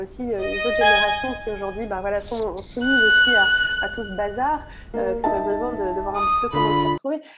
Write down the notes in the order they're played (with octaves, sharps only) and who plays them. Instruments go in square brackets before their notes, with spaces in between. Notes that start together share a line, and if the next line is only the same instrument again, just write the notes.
[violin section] D#5
[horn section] G#5
[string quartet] F#6
[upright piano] A#3
D#4 E5 A5
[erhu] D#6
[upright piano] D3 F4 [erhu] B5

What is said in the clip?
aussi euh, les autres générations qui aujourd'hui bah, voilà, sont soumises aussi à, à tout ce bazar, euh, qui besoin de, de, voir un petit peu comment s'y retrouver.